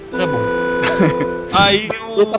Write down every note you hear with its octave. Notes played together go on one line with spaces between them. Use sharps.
F2 B4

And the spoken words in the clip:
é bom. Aí Teta o.